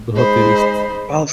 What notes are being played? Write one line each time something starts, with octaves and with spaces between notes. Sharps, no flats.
G#3 D#4 C5 B5